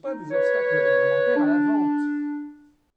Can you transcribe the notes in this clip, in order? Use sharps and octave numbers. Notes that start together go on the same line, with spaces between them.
D#4
B4 C#5
D4